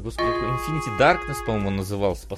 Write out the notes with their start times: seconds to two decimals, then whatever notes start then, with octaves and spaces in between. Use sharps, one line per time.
0.19 F4 G#4 D#5 C#6